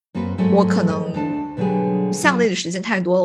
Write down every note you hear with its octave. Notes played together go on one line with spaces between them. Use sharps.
F#2 A#3 C4 F#4 B4
G#2 F#3 G#3 A3 G#4
F2 D#5
D2 D4 A5
B2 D3 F#3 G3 G4 G#4
F#3 F4